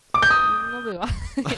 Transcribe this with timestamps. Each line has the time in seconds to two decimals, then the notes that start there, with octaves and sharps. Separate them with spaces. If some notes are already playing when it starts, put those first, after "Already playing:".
0.14 D6
0.22 G6
0.30 D#6